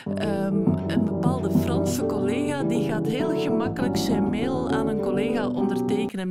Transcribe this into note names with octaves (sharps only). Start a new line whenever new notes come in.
G2
E3 A3
G2
E3 A3
F#2
E3 G3
F#2
E3 G3
F#2
E3 G3
F#2
E3 G3
B2
A3 D4 G4
B2
A3 D4 G4
C#3
E3 G3
C#3
E3 G3
D3
F#3 A3 E4
D3
F#3 A3 E4
A1
G2 F#3 C#4
A1
G2 F#3 C#4
E2
D3 A3 C#4 F#4
E2
D3 A3 C#4 F#4
D3
G3 B3
D3
G3 B3
B2
F#3 C#4 G4
B2
F#3 C#4 G4